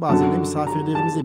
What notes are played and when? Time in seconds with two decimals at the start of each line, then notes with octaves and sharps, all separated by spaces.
0.09 F#2 D3 F#3 A5
0.67 A#5
0.95 A5